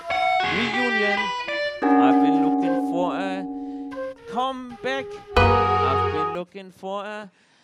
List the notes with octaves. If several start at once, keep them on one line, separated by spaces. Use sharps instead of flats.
F#5
F#4 G#4
G4
B4
D5
C#4 D4 G4 A#4 F#5 G#5
F#2 A#3 F#4 G#4 A#4 B4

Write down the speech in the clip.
reunion. I've been looking for a comeback. I've been looking for a